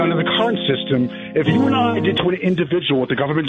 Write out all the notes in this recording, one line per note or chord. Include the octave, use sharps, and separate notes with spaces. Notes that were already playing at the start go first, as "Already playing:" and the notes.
Already playing: F3 G#3 C4 F4
G#2 D#3 A#3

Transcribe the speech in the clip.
Under the current system, if you and I did to an individual what the government